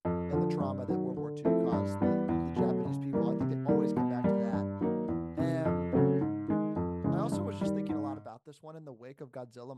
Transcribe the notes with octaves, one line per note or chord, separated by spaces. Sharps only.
F2
D3 F3
G2
D#3 F#3
D3
F3 A3 C4 E4
G2
E3 G3 B3
E2
B2 F#3 A3
C#3
E3 G3 A#3
C3
D#3 G3 A#3
B2
G3 A#3
G2
D#3 F#3 A#3 D#4
E2
C3 D#3
F2
C#3 F#3 A3 C4
G#2
D#3 G#3
F2
C#3 E3 G#3
G2
D#3 G3
G#2